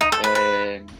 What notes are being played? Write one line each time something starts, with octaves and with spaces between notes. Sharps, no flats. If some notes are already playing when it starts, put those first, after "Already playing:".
D#4
A4
B4
B4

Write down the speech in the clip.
é,